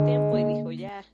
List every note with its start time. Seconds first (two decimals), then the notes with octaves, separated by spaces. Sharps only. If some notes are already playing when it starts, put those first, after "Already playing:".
Already playing: D3 G#3
0.33 A#3